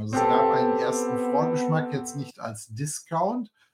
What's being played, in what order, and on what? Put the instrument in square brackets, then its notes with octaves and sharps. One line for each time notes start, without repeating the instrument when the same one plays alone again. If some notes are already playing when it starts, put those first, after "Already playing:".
[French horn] B3 [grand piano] C4 G4 A4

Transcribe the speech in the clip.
Also es gab einen ersten Vorgeschmack, jetzt nicht als Discount,